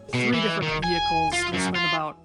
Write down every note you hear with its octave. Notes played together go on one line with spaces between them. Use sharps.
B2
E3
D#3
G#5
F4
F#2
F4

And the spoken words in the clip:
three different vehicles. We'll spend about,